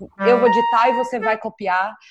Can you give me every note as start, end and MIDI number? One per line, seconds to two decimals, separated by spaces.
0.19 0.42 55
0.45 1.04 82
1.22 1.32 69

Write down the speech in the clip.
eu vou ditar e você vai copiar.